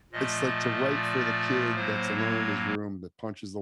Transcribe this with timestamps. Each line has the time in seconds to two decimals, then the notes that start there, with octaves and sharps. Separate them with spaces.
0.12 A#2 F3 A3 D#5
0.95 D5
1.76 A2 F#3 A#3 C5
2.17 C#5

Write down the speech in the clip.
It's like to write for the kid that's alone in his room that punches the